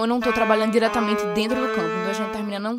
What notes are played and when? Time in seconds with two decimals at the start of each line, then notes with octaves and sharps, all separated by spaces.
0.21 A3
0.85 G#3
1.49 A3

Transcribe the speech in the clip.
eu não tô trabalhando diretamente dentro do campo. Então a gente termina não